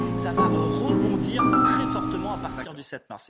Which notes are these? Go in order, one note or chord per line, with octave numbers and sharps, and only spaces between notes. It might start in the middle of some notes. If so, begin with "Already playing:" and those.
Already playing: A#2 F3 G#3 C4 C#6
A#2 F3 G#3 C4 C#6
B2 G3 C4 D#4
B2 G3 C4 D#4 D6
E6
D#6